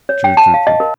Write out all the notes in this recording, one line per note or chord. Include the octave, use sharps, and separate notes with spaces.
C#5
G5
A5
F5
D#5
A#4